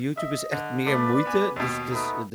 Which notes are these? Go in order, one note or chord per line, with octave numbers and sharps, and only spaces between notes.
D#5 E5
D3
A3 B4 D5
B3 G#5
D#2 B2
A3 B3 D#4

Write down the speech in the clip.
YouTube is echt meer moeite, dus, dus dat